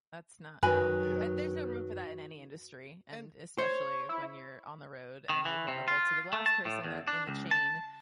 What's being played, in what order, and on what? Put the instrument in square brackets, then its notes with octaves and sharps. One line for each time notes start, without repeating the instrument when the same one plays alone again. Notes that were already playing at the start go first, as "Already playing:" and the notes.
[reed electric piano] F#2 [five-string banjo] D#3 G#5 B5 [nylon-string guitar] F#3 [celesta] B4 F#6
[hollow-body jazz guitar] C5 [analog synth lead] C#5
[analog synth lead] E4
[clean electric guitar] D#3
E3
C3
F4
A3
A5
A2
E2
D4
C#2
A5